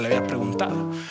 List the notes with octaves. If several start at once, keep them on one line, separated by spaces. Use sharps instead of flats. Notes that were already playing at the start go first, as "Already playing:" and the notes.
G2 C5
G2
A#4
E3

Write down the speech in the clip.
le había preguntado.